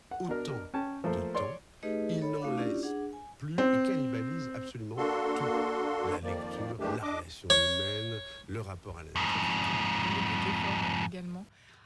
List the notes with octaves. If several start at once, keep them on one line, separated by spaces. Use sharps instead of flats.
F#5
B2 D4 A#4
C#4 G5 A5
F3 A3 A#3 C5
C#5 D5 C6
A3 D#4 G4 G#4 B4 D#5
A4 C#5 B5
A3 C#4 D#4 F#4 F5 D6
C#4 D4 E4 F4 G4 D5
D4 G#4 F#5
G#5
C4
A#3 D4 F#4 A4 C6
F2 D#3 F3 A#3 D5
D#3 E3 G#3 A3 D4 G4
D4 D#5 D6
C#5
F2 G#2